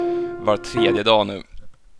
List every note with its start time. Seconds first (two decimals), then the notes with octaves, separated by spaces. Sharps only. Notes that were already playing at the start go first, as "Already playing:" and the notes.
Already playing: F4
0.77 F4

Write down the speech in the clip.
var tredje dag nu.